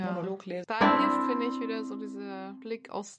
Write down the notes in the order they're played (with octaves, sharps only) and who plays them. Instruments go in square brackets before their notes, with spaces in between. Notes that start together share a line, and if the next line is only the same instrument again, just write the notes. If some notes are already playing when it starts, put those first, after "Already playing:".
[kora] C4 D4 E4 D5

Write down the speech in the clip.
ja. Monolog lesen. Da hilft, finde ich, wieder so dieser Blick aus